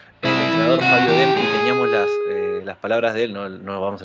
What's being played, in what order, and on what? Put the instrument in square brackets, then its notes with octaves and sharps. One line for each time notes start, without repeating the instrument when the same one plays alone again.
[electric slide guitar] C3 E4
E3
C3 F#4
E3 G4
A2 G#4